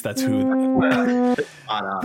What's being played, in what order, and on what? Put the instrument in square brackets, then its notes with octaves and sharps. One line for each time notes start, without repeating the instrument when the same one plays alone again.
[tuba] C4
B3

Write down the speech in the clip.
That's who Spot on.